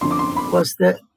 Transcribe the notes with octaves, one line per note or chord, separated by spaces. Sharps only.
G1 F2 D3 C6
D6
C6
B5